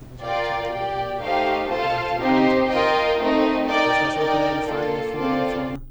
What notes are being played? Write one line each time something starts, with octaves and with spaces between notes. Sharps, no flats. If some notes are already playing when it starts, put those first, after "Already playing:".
F4 A#4 D5 G5
G4 D5 G5
A3 D#4 G4 C5 F5
F4 A4 C5 F5 A5
C4 D#4 G4 C5
F4 A#4 D#5 G5
A3 C4 D#4
D#4 A#4 D5 G5
D#4 A#4 D5 G5
A#3 F4 A4
C4 F4 A4 D5